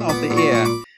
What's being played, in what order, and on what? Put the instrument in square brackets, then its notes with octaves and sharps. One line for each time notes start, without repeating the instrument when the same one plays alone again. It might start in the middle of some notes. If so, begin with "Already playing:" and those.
Already playing: [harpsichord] A#2
B3 B5 D6
A#2
A#5 C#6
A#2 C#6
B5 D6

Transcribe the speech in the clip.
At det er